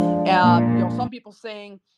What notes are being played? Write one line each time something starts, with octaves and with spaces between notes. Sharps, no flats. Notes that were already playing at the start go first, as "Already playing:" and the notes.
Already playing: F3 G#3 D4 F4
A#2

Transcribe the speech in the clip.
Um, you know, some people saying